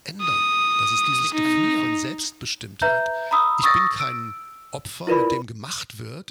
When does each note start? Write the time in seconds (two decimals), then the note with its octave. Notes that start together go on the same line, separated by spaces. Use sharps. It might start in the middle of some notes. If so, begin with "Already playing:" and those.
0.22 D#6
1.34 D#4
2.82 B4 E5 A#5 G6
3.31 A#5 B5 D#6 E6
3.63 C#6 D#6 E6 A6 A#6
4.00 E6 D7
5.07 E4 F4 A#4 B4 D5 B5